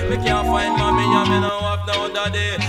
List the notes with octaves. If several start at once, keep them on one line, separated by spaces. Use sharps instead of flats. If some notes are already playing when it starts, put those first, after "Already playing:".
Already playing: F#4
A#3
F#5
D#4 F#5
F5
A#3
A#5
D#4 A#5
A5
F#4
A#5
B3 C#6
C6
G3
C6
F#4 B5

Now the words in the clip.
Me can't find mommy and me no have no daddy.